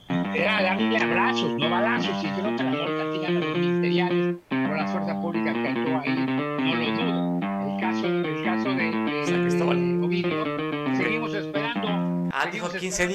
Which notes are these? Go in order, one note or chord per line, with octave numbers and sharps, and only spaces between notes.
F2
G2
G2
G2
A2
A#2
A#2
F2
G2
G2
A#2
C3
D3
D#3
F3
D#3
F3
F3
C3
G2
G2
A2
A#2
C3
A#2
C3
C3
C3
C3
D3
C3
A#2
A2
F2
G2
A2
F3
D#3
A2
C3
A2
A2
D3
F3
F3
D#3
D3
D#3
D3
C3
D#3
D3
G2
F2